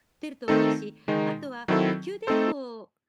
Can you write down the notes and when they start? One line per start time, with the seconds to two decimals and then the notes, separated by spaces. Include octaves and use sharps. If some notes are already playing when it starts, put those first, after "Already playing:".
0.48 D#3 A3 C4 D#4 A4
1.08 D#3 G#3 D#4
1.68 D#3 F#3 C4 E4 A4
2.27 A3 C4 D#4 A4 C5